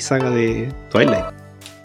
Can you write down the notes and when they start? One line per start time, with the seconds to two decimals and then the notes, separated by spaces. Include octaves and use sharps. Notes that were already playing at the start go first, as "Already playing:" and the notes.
0.20 A4
0.96 D5
1.08 E5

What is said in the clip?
saga de Twilight.